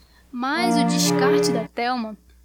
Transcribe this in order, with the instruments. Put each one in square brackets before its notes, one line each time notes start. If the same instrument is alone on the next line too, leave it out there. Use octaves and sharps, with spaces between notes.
[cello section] F3 D4 [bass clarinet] A#3
[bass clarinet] C#3